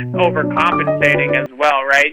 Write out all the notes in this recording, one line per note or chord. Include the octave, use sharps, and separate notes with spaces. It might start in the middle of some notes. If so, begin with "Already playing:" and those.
Already playing: B2
F#3
D4
D6
D3 D6
D#5
D3 D5
B4
D4 D5